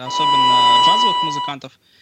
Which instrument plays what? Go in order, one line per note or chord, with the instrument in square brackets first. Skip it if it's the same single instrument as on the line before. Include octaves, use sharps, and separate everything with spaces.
[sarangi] B5